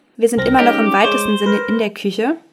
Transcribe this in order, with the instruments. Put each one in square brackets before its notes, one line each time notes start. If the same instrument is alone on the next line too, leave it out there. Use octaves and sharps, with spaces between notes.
[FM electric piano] C2 C4 A#6 [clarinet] A#4
[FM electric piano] G#3 C#4 D#4 [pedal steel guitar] G4
[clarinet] D6
[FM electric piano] G#3 C#5 [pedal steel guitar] C5
[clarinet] A#4 [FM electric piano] B4